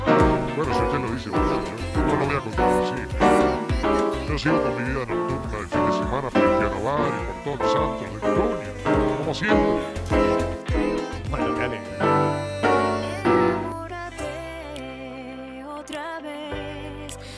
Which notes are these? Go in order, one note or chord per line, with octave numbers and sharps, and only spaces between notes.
C3 D#3 F#3 A#3 D#4
A#3 C#4 F#4 B4
D#3 F#3 B3 E4 G4
C3 D#3 F#3
F#3 B3 D4 F#4
D#3 G3 A#3 D4 F#4
G#3 C#4 E4 G4
A#3 D4 G4 C5
A#2 F3 A3
F#3 A3 D4
G3 C4 E4
A#2 F3 A#3
A3 C4 E4 A4 C5
G#3 C4 D#4 G4
C3 D#3 G#3 C#4
E3 G#3 C#4
E3 G#3 C4 E4
E3 G#3 B3 D#4
A#3 D#4 G4
D3 G3 B3 E4 A4
A3 C#4 F#4 A#4
A#2 F#3 B3 E4 G4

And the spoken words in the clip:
Bueno, si usted lo dice, Bastián, yo no lo voy a contradecir. Yo sigo con mi vida nocturna del fin de semana por el piano bar y por todos los santos de Coruña. Como siempre. Bueno, me alegro. Enamórate otra vez.